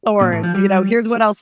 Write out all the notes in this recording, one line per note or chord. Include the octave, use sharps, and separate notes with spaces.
A#2
A2
F3
G3